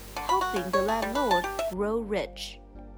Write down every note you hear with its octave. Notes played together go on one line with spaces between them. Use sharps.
D3
B5
F#4
C#3
C#5
G#4
G3
B4
A5
G4
E5